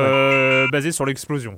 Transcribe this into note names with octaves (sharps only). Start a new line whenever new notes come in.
B5 D7 F7
C7 E7
F6 D7 F7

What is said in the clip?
euh, basé sur l'explosion.